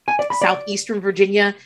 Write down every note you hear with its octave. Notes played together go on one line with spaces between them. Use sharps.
G#5
D5
B5
D5